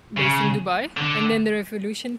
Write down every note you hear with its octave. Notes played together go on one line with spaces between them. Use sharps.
C#3
D3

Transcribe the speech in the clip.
based in Dubai, and then the revolution